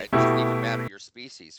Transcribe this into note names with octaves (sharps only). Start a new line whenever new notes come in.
B2 A3 E4 G4